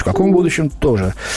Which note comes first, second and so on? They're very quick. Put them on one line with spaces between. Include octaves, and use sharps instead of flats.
G4 F#3 E4